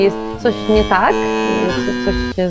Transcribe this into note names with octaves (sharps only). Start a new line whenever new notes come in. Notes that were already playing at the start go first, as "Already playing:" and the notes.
Already playing: A2
G#2
A2
C3
B2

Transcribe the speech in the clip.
jest coś nie tak, co- coś się